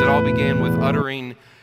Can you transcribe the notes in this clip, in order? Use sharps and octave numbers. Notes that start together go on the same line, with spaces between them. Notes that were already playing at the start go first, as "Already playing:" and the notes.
Already playing: E2 A2 B4
A3
B2
E2
E2
A3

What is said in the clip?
It all began with uttering